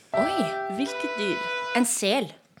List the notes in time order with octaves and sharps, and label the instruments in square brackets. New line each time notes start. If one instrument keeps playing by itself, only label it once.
[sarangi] G4 [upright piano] E5
[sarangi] B4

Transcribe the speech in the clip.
Oi, Hvilket dyr? en sel.